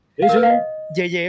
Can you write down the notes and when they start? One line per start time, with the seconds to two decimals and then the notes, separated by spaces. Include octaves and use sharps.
0.22 F5
0.29 A#4
0.36 B4
0.43 F5
0.50 D#5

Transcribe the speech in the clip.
sí, sí, sí. J.J.